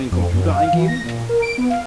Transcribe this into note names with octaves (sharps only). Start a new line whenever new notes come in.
F2
F#2
F5
E3
A#6
A#2
A#4
D7
B3
F5